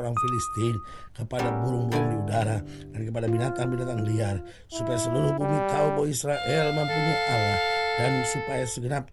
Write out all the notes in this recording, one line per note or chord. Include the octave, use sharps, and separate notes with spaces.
D#6
G3 B3 C#4 G4 A#4 E5
G2 D3 E4 D5 G#5
F4
E4
G3
F5
A4